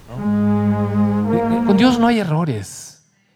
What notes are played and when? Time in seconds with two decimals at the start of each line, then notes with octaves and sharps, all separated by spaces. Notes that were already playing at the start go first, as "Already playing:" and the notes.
0.18 G#2 G#3
1.29 A#3